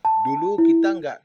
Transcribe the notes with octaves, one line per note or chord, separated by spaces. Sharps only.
A5
E4